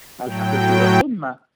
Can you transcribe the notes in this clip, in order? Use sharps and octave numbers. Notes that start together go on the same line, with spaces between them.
A2 F#3 G5